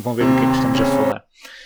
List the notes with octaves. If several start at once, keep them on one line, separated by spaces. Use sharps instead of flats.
D#2 C3 C4
D#2
C#3 C#4